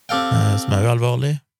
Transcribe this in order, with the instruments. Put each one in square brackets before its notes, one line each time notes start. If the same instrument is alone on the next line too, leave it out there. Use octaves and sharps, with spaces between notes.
[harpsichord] C4 G4 A4 F5 G5